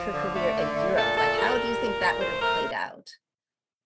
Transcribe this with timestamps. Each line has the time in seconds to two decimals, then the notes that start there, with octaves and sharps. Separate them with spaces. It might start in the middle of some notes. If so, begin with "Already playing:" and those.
Already playing: F3
0.13 D3
0.35 A3
0.55 D3
0.75 A3
0.97 A#2 A4
1.18 A#2 A4
1.38 G3 A#4
1.58 G3
1.79 A#2
2.00 A#2
2.20 A3 C5
2.41 A3 A#4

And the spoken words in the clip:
her career in Europe? Like, how do you think that would have played out?